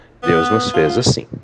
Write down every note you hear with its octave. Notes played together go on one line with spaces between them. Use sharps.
B3
F4